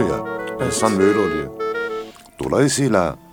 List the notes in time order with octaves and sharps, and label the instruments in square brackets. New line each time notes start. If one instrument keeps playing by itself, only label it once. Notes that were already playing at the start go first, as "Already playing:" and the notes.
Already playing: [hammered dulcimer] A2 F#3 A3
[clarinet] A4
A#4
B4
G#4
F#4
G#4
A4
A#4
A4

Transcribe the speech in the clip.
ya. İnsan böyle oluyor. Dolayısıyla